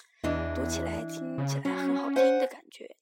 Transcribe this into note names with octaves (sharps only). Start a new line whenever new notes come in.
E2 E3 D4 D#5
C#3
F#3 C#4
C5 F#5 G#5